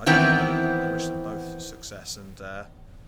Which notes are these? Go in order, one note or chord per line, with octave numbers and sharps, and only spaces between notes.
D#3 E3 B3 C4